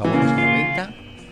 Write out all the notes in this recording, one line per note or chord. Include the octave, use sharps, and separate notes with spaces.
E3
C#3 A#3
F4